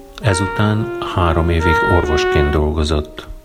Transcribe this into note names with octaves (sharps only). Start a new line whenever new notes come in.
A#4
F4
F4
A#4
F#4